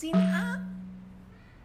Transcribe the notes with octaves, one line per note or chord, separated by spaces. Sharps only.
F#3